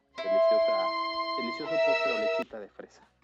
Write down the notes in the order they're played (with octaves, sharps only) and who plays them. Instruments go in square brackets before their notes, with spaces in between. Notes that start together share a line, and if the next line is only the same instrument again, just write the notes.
[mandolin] E4 [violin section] C6
[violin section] A#4 E5 E6